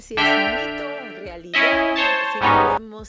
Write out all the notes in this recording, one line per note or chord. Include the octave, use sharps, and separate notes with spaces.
D3 D4 E5 G5 F6 D7
C#4 E4 D#5
C5 C#5 A5
G#2 G3 B3 C#4 D#4